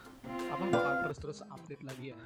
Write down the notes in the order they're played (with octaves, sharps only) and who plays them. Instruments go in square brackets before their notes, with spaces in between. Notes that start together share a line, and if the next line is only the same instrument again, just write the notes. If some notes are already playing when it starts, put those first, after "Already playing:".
[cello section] C4 F4
[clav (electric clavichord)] B4 D5 G5 [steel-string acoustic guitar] F5